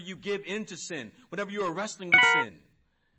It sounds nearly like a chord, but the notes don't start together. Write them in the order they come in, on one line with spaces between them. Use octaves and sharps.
F#5 B5 A#4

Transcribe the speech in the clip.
you give in to sin? Whenever you are wrestling with sin?